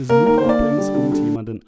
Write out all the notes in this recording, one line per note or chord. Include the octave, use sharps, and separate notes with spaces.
A#3 A#4
D#3 A#4
C5
A#3
D5
D3
G3
D3
D3